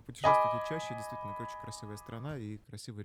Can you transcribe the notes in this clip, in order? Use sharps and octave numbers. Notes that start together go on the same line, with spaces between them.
D#5 G#5 B5 D6